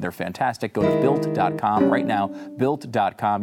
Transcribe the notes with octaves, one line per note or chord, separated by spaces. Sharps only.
D#3 G#3 E4
G3 C#4 D4